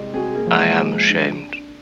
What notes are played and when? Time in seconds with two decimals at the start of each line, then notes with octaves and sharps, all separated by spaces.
0.14 C4 F#4 G#4
0.47 F3 G#3